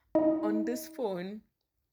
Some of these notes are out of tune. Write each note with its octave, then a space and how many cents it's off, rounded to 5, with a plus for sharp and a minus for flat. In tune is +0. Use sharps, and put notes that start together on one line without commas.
E4 -45 D#5 +0